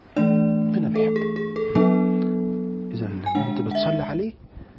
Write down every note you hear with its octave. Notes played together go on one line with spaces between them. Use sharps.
E3 A3 D4 D5
A4
G#4
G#4
A4
F#3 B3 D4 A4
G#5
D3 G#3 D4 F#5
F#5
E5